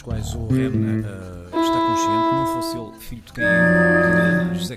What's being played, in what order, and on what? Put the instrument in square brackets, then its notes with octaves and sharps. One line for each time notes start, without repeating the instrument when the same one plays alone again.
[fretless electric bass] D1
C3
A2
[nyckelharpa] E4
[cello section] F2 F3 F#3 [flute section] D#4 D5 G#6